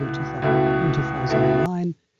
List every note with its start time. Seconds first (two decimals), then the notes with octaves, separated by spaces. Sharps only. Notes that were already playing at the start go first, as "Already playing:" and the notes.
Already playing: C#2 B2 A3 E4
0.42 C#2 B2 A3 E4
1.29 C#2 B2 A3 E4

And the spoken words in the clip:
in, 2000, in 2009,